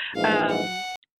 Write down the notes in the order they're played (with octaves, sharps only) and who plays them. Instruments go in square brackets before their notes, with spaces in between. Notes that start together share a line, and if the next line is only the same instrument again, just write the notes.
[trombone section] A#1 G#2 E3 G#3 [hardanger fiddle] F5
[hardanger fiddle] F#5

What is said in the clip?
um,